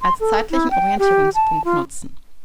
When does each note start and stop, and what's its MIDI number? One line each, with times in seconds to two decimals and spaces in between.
0.01 0.14 84
0.20 0.39 69
0.51 0.68 64
0.71 0.98 79
0.99 1.30 67
1.35 1.64 81
1.64 1.80 65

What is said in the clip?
als zeitlichen Orientierungspunkt nutzen.